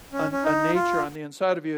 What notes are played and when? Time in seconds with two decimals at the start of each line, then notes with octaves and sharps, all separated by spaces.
0.13 C#4
0.32 C#4
0.44 D#4
0.75 F4